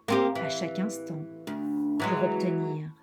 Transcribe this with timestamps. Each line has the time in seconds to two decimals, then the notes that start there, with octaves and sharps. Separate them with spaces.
0.08 A#3 C4 G4
0.35 E3
1.47 D2
2.00 E3 F#3 G#3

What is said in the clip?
à chaque instant, pour obtenir